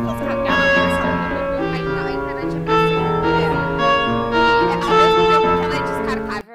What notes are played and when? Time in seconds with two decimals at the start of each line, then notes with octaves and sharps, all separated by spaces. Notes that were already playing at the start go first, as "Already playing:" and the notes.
Already playing: A#2
0.21 C#4
0.48 F2 C#5
0.76 F2
1.04 F2
1.31 C#4
1.58 E3 G4
1.86 C#3
2.13 C#3
2.41 E3
2.68 E3 A4
2.96 E1
3.23 E3 A#4
3.51 C#3
3.78 A#3 C#5
4.06 A#2
4.33 E4 A#4
4.60 F3
4.88 F3 A4
5.16 F3
5.43 F2
5.71 C#3
5.98 A3